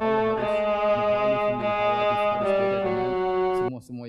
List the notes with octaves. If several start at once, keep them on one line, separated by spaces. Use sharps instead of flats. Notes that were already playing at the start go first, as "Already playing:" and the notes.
Already playing: A3
G#3
G#3
G3
F#3